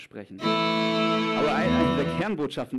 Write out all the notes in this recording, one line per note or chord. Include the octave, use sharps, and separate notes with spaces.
E3 A3 E4
E2 E3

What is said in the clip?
sprechen. Aber eine der Kernbotschaften